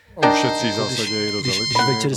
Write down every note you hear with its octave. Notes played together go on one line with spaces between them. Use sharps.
D#3 D4 D#4 C5
C6
C6
F#5 B5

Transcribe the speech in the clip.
A Ušetří v jako zásadě i dost když, elektřiny. když večer no.